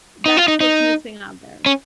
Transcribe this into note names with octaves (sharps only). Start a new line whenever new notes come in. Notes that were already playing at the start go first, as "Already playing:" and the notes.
D#4
F4
D#4
D#4
C#4